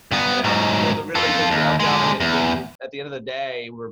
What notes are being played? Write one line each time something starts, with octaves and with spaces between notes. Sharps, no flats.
G2 B3
G#2 F#3
F4 A4
D#2
D3 G#3
E2